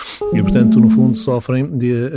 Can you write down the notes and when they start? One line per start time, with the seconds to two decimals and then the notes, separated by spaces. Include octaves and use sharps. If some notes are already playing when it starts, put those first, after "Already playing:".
0.21 G#4
0.32 F3
0.43 G3
0.54 A3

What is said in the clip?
e, portanto, no fundo sofrem de